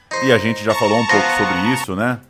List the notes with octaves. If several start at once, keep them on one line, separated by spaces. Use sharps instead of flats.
D#4 C5
A5 A#5 C#6
B3 F4 C5 A#6